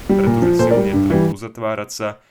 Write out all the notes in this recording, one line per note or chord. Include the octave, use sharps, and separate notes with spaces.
G3
A#2
F3
A#2 A4 C5
A#4 D5
G3
G2
E3 G3